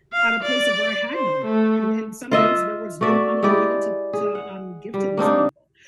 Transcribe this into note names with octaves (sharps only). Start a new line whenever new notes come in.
F5
D5
C5
A3
F4 D#5 E5
A3 F#4 D5 E5
G#3 E4 G4 D5
G#4
F#5
G3
A#3 C4 D4 D#4